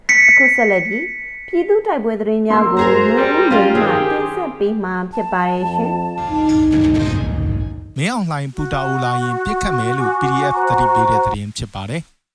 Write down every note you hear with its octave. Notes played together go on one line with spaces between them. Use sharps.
B6 C#7
A#3 C6 E6
F#4 G#4 A#4 C5 A#5
G3
C#4 F4 G4
D#3 C4 G#4
G4
A5
F2
D#4
F#4
G#5 D6
C5 A#5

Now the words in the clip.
အခုဆက်လက်ပြီးပြည်သူတိုက်ပွဲသတင်းများကိုຫນွေဦးလွင်မှတင်ဆက်ပေးမှာဖြစ်ပါတယ်ရှင်။ မင်းအောင်လှိုင်ပူတာအိုလာရင်ပြစ်ခတ်မယ်လို့ PDF သတိပေးတဲ့သတင်းဖြစ်ပါတယ်။